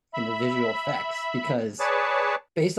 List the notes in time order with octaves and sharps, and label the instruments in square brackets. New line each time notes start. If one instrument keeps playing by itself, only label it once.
[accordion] E5 B5
G#4 B4 C#5 D5 A5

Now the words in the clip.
in the visual effects because based